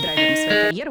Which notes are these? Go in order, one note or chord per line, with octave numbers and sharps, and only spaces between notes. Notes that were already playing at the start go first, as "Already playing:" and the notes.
Already playing: A#4
D#4
G#3